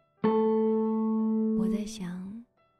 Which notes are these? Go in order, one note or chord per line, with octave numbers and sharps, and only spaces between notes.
A3 A4